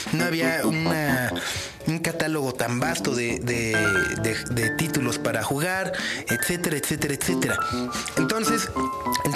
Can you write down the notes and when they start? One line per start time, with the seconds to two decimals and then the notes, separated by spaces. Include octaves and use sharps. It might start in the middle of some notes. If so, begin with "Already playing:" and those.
0.19 B2 C7
0.41 C3
0.47 C7
0.63 A2
0.74 C7
0.85 F2
1.08 E2 A6
1.30 F2
2.80 C3
2.85 B2
2.99 G2
3.07 A2
3.29 F2
3.52 F2
3.74 E3 G6
3.84 F6
3.95 G6
4.18 E3
4.62 D3 A6
6.29 G6
6.39 A6
7.28 C3
7.49 F6
7.58 E6
7.73 B2
7.88 D6
8.16 C3 F6
8.46 D3 E6
8.76 C3 C6
9.06 B2 B5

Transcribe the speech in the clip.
no había una, un catálogo tan vasto de, de, títulos para jugar, etcétera, etcétera, etcétera. Entonces, el